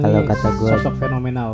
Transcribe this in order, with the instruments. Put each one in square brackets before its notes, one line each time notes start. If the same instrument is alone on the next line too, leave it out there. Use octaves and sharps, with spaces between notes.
[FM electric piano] C2 C3 G3 [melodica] F5
[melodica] C5
[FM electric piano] C2 C3 G3 [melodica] A4
[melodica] F5
[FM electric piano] C2 C3 G3 [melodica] D5
[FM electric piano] C3 [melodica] D5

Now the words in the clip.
Kalau ini kata gua- sosok fenomenal